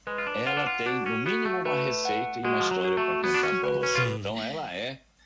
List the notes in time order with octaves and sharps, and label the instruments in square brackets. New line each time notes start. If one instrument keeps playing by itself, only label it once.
[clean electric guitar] G#3 [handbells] B4
[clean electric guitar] F4
D4
[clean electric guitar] F4 [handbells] F#5
[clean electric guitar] D4
F4
[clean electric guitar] D4 [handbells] F#4
[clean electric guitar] C#4
[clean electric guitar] B3 [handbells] F#4
[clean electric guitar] A3
[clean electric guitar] A3 [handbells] B4
[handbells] F#5
[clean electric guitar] G#3 [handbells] F#4
[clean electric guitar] F3
F#3
[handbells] F#4
[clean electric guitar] A3
[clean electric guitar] B3 [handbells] F#4
[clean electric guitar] D4
C#4
[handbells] B4
[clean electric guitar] C#4
F4